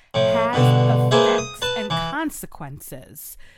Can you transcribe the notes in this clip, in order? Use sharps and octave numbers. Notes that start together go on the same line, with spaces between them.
A2 F3
G2 B2 D3
G#3 A#3 G#4 B4 C5 E5
D#6
B4 A5
E3